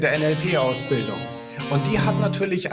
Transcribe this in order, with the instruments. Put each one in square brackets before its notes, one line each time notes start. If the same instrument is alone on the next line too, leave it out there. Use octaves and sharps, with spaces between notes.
[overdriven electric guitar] F3 C4
[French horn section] D#3 [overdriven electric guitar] C#4
[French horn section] E3 A#3 C4
A#2
[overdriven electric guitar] C3 [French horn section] A#3
[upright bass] C#3 F3 [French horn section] D4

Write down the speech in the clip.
der NLP-Ausbildung. Und die hat natürlich